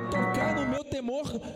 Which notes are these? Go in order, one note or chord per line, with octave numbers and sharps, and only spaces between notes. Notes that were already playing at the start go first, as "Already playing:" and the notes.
Already playing: A#2 F#3 B3 C#6 A#6
F#3 B3 B6
C#2 B6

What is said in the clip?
tocar no meu temor